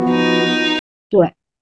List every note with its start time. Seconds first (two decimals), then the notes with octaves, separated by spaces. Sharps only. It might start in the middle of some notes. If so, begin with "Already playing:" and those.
Already playing: F3 B3 F#4
0.10 D#4